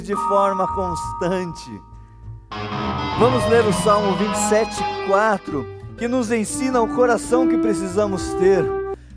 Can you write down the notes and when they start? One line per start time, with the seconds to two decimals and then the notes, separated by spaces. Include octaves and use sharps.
0.13 A#5 D6 D#6
2.52 G#2
2.72 C2
2.98 D4
3.12 A#2
3.32 D#5
3.54 F3
3.73 B5
3.90 B4
4.03 G3
4.18 G#3
4.34 G#5
4.78 G4
6.49 D4
7.30 E4
8.07 G4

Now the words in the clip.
de forma constante. Vamos ler o Salmo 27, 4, que nos ensina o coração que precisamos ter.